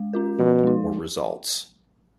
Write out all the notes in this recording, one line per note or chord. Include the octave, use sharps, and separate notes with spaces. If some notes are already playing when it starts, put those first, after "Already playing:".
Already playing: G#3
C#4 F4 A#4
B2 F3
G#3 D#4